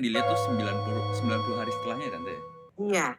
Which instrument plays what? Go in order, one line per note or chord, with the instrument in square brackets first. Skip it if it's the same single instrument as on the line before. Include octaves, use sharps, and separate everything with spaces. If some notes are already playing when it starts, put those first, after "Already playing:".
[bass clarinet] G#2 [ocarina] B4 [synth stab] C#5 F5 [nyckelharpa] C#6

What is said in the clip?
yang dilihat tuh 90 90 hari setelahnya ya, tante. Iya,